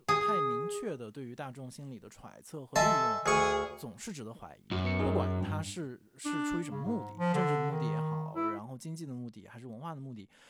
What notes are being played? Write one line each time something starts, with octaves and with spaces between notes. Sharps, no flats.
G#4
A4 D#5 E5 G#5 A5 C6 E6
D2 G#4 G#5 C#6
F#2
B3 C#7
D#4 G#4 A#4
G2
D4
C#3
G#2
F3
D3
D#3
E4